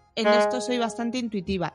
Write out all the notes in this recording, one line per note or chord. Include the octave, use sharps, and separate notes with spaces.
G#3